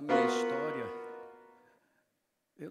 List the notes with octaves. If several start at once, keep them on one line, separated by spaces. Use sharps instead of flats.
A#3 B3 F4 F#4 B4